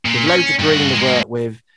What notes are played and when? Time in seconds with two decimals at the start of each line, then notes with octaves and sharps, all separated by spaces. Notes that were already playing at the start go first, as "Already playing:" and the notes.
0.06 A#2
0.27 C#4
0.59 G2 F#4
0.93 G#3 A#3